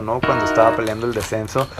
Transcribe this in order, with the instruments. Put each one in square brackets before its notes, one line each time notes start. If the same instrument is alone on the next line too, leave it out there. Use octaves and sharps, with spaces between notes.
[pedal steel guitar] D#4 E4 F#4 A#4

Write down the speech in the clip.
¿no? Cuando estaba peleando el descenso.